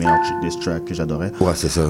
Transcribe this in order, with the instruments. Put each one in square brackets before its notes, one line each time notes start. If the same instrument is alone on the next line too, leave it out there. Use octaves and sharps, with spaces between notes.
[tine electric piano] F4 [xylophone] A5 F#6 A6